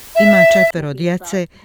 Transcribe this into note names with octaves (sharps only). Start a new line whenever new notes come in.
E5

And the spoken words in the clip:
ima četvero djece